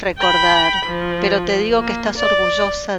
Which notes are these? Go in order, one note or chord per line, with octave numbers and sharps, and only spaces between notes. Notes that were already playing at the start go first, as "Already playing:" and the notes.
G5 B5
F3
A#3
D5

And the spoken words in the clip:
recordar, pero te digo que estás orgullosa